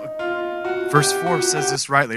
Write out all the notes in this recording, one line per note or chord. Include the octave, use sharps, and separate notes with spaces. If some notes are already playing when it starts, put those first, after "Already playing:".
Already playing: D#4
F4
F#4
G4
F#4
G4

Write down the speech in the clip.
Uh, verse 4 says this rightly.